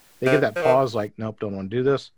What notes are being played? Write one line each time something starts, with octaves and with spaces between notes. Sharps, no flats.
C3
F3
D#3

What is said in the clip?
they give that pause, like, nope, don't want to do this.